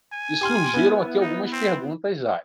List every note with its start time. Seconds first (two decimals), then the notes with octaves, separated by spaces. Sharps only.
0.12 G#5
0.41 G4 C6 F6
0.74 B3 E4
1.21 D#4
1.53 C4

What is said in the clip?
E surgiram aqui algumas perguntas já.